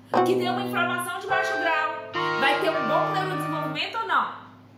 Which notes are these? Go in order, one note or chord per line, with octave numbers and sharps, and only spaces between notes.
B2 E3 C4 F#4
A4 C5 E5 G5
D#3 F4 A#4 C6 C#6
D5
D5